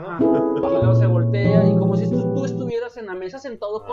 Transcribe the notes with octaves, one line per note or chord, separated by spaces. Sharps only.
C4 C#4 E4 G#4 A4 B4
G#4 C#5
A#2
E3 F3 D#4 G4 G#4 C#5
G#3
B3 G4 B4